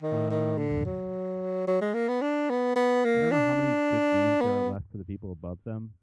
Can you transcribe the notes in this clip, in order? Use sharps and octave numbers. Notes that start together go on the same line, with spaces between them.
D#3
D#3
D3
F#3
F#3
G#3
A#3
B3
D4
B3
B3
A#3
D4
B3